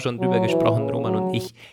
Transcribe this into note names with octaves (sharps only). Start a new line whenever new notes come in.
F#3
E3
C#3
F#3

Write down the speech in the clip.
schon drüber gesprochen, Roman und ich.